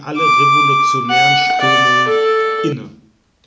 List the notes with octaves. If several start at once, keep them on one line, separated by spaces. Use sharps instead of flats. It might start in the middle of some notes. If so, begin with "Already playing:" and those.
D6
F#5
D5
A4